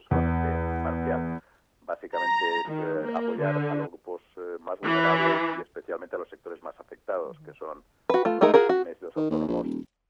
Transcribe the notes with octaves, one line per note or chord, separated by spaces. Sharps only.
E2
A#5
D#3
A#3
D3
E3
F#4 B4
A3 F4
G#3 A3 D#4 G#4 A#4
F4 F#4 G#4 A#4
F#4
D#3
D#2
A#1
D#1